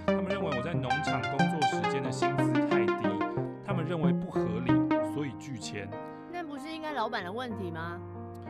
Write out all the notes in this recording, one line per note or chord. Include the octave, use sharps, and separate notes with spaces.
G3 D5
D5
G3
D#5
C3
G5
C3 F5
F5
F3 G5
G5
F3
G#4
C3
F4
C3 D#4
D4
G3 F4
F4
G3 D#4
F4
C3
C3
F3
F3
C3 D#4
D#4